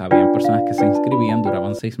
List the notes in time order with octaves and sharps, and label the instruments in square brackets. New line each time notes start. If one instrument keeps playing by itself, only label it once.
[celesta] D4 F4 B4 D5 G5
F5
D4 F4 B4 D5 G5
A5
B5
A5
F4 B4 D5 G5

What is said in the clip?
habían personas que se inscribían, duraban seis